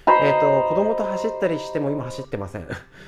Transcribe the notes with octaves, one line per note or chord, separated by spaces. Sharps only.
C5 D#5 A#5 B5